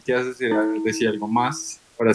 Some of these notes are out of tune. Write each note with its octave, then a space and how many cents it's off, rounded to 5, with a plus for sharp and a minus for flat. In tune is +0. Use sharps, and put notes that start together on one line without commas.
E4 -35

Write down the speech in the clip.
quieres decir, decir algo más para